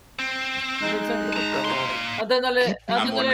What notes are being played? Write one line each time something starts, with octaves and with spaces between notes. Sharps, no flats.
C4
G#3 D#4 F#6
A5 A#5
A#3 C6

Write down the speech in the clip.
Exacto. cabrón. Antes no le,